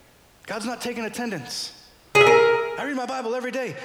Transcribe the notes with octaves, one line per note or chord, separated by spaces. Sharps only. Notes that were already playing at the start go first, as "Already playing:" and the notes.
G#4
E5
A#4